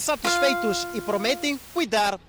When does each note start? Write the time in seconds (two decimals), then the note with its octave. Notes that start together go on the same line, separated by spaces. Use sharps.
0.25 F4 F5